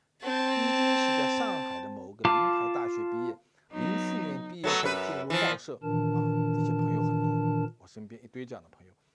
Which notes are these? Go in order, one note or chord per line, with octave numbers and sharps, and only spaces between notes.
C4 A5
F4 F5 A5 D6
F#3 B3 D#4
F#3 A3 B3
F#2 B4
E3 F3
A#2 D#3 E3 D4 A#4 A5